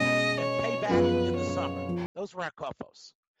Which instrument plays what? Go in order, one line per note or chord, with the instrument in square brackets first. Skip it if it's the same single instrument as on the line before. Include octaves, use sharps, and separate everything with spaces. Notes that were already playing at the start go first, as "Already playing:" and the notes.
Already playing: [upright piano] B2 G#3 C#4 G#4 [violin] D#5
[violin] C#5
[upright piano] F#2 F3 B3 F4 G#4 [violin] B4
[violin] C#5
[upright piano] F3